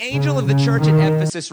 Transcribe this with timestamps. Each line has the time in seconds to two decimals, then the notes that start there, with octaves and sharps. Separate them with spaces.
0.13 C#3
0.46 C#3
0.79 D#3